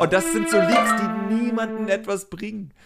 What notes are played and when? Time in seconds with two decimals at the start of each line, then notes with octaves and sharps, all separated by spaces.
0.14 E4
0.52 E5 F6
0.72 A3 D5 F5
0.85 E6 A#6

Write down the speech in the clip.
Und das sind so Leaks, die niemanden etwas bringen.